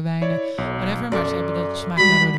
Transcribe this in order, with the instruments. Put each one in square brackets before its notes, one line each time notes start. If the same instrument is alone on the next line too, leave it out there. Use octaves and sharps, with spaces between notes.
[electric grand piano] E4 C#5 D5
B1
[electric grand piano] F#2 D6 [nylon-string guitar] A4 D5
[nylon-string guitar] G3 G#3 F#4 [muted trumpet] B5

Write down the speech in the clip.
wijnen, whatever. Maar ze, hebben dat, ze maken daar rode